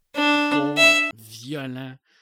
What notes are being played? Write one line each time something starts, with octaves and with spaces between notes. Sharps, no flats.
D4
E5